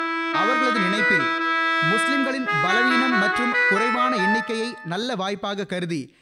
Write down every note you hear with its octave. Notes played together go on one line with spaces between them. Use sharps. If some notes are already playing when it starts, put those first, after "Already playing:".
Already playing: E4
D#4
E4
B4
E4
E4
G#4
F#4
E4
F#4
G#4
B4
A4
D#5
A5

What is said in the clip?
அவர்களது நினைப்பில் முஸ்லிம்களின் பலவீனம் மற்றும் குறைவான எண்ணிக்கையை நல்ல வாய்ப்பாக கருதி